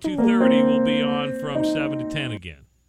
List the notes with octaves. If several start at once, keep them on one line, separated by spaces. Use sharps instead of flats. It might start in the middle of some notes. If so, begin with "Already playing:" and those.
A#3
C4
D#4